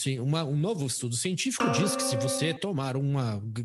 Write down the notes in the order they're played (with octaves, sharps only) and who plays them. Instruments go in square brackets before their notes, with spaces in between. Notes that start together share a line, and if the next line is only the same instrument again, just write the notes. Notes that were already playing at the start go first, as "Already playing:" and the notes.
[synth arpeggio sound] A#3 E7 [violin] C4 [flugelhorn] C#5 [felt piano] D6